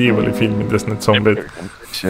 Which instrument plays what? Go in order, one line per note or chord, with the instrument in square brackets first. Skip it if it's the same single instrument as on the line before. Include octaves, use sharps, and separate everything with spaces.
[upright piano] G#2 G3 B3 D#4